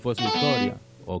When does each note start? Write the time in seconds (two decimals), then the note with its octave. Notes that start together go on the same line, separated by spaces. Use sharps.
0.19 F#4
0.26 A4
0.34 B3